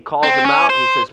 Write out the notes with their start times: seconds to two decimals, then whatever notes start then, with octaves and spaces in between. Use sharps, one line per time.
0.23 C4
0.45 C#4
0.70 C5